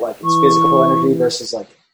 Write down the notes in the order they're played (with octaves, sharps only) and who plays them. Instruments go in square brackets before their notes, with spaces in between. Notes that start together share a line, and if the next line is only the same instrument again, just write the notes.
[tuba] E3 [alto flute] C#6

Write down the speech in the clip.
Like it's physical energy versus like